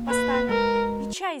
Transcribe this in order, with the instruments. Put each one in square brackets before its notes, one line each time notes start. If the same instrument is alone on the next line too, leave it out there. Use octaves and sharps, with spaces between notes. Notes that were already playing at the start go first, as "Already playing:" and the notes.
Already playing: [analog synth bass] A#3
[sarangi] B4
[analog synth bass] G#3 [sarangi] A#4